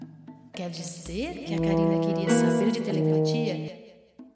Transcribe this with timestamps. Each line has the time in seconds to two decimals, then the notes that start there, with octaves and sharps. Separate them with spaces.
1.48 E3
2.27 A#3 F#4 B4
2.91 D#3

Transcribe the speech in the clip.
Quer dizer que a Karina queria saber de telepatia?